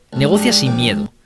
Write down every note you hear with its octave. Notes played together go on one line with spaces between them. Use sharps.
D2 G#2
G#2 D4 G4 G#4
A#1 D#3 C4 G5 D6
G#2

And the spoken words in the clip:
Negocia sin miedo.